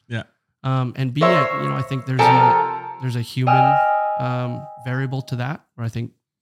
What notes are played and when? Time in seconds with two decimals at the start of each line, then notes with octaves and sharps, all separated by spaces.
1.21 A#4 C5 C#5 E5
2.19 C3 F3 A4 A#4 A5 A#5
3.47 D#5 G5 G#5 E6 F6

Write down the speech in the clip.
Yeah. Um, and B, I you know I think there's a there's a human um, variable to that where I think